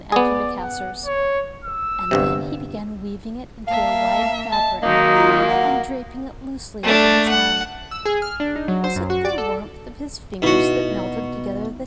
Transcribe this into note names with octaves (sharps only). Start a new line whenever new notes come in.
B3 G#4 D5
F#5
C#5
E6
G1 G2 C3
A#3 E5 F5 A5
D#5 A5
D#3 F#3 G#3 A#3 D#4
F4
F#5
A3 D4
F#5
E6
G#4
F6
D4
D#4
F#3
C5
F#2
F#4
D5
A4
B2 D#4 E4 F#4